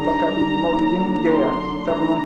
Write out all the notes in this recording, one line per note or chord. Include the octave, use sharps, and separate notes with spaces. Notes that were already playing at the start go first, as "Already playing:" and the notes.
Already playing: G3 D4 A#5
D3 F#3 A#3 D4
C6
D#3 A3 D4 A#5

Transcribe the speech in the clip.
bakkatuji mawɗi ɗin jeeya. Saabu noon